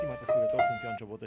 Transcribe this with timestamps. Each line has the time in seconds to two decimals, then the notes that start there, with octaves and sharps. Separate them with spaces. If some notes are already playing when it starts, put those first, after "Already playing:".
Already playing: D5
0.29 D#5
0.59 F5